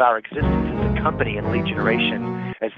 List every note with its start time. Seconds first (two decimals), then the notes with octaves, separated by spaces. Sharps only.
0.39 F#1 C#2 D#3 F#3 A#3
0.74 C2 F2 C3 G#3
1.06 G#1 C3
1.40 F#2 E3 G3
1.75 D#3 F#3 A#3
2.17 B2 F#3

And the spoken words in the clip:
our existence as a company in lead generation as